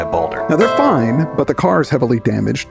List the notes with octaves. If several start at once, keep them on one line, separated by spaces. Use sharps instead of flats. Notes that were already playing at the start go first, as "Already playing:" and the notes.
Already playing: A3 E4
F#3
A3 E4
B2 C5 E5
A3 C4 F#4
B2